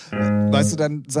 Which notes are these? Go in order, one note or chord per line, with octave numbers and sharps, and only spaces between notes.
G#2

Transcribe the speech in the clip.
äh, weißt du, dann,